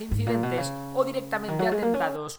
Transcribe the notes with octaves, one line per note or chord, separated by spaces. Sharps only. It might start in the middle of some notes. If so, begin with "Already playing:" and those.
G#2
A#2
B2
C#3
D#3
F#3
G#3
A#3
C#4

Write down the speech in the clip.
incidentes o directamente atentados